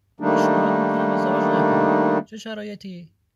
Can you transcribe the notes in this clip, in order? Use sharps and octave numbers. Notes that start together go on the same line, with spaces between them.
D#3 G3 A3 A#3 D4 D#4